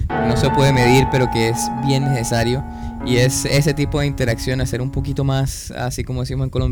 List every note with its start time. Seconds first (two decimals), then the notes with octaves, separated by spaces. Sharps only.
0.10 D#2 D#3 A3 F#5
0.46 A5
0.78 F#5
0.81 G#5
1.54 G#5
1.77 G#5
2.02 F#5
3.00 C#3